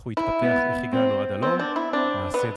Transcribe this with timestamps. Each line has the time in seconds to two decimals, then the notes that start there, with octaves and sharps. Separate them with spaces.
0.17 E4
0.42 B3
0.92 C4
1.43 B3 C4
1.59 D4
1.76 E4
1.93 C4 D4
2.34 B3